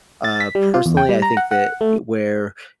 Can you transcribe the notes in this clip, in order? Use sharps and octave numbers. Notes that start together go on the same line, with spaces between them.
A6
B6
G3
F4
E2
G5
G3
A#5
F#5
F#5
A3